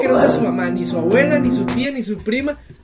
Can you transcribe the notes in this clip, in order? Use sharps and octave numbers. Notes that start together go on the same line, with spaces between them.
B2 F4 G4
B2
B2
F3
A#2
F3
B2
B2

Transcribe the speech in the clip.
que no sea su mamá, ni su abuela, ni su tía, ni su prima.